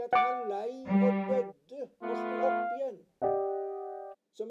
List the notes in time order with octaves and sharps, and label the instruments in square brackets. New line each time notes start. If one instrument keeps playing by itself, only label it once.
[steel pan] F#5 D6
[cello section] G3
[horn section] A3 B3 F4
[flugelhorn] F5
[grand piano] G4 D5 D#5 F#5